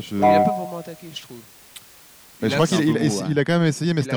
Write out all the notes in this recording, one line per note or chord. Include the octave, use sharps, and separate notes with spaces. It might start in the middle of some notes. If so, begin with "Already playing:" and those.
D#5 F#5 B5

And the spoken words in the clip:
Je, il n'a pas vraiment attaqué, je trouve. Mais Il je crois qu'il il, il- il a quand même essayé, mais Il c'était